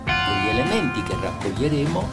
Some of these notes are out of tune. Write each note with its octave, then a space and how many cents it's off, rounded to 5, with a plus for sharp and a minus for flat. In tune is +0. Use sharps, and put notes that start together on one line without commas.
F4 +0 F#5 +5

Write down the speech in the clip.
degli elementi che raccoglieremo